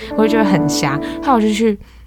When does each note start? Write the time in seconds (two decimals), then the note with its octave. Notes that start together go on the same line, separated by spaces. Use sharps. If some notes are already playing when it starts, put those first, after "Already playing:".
Already playing: A3
0.11 D4
0.25 E4
0.40 D4
0.48 B3
0.58 A3
0.68 D4
0.86 E4